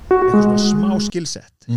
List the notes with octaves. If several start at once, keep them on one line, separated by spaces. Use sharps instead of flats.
F#4
F#4
G#3